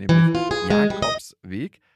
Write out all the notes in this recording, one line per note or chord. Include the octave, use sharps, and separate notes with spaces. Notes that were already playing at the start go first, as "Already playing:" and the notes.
E3
F4
G#4
G#3
G3
D#5